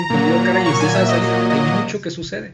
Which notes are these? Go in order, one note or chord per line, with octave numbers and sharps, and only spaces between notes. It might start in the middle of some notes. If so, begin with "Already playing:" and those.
Already playing: A#5
A#2 F#3
A#2 F#3 C#6
G#5
E5
D#5
A#2 F#3 D#5
D#5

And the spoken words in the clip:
entendido, caray, y empieza a salir. Hay mucho que sucede.